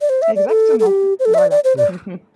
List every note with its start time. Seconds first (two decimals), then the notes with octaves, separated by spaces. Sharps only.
0.01 D5
0.09 C5
0.22 E5
0.36 D5
0.49 A4
0.80 A4
0.87 G4
1.19 C5
1.25 A4
1.34 E5
1.38 D5
1.51 D5
1.64 C5
1.78 D5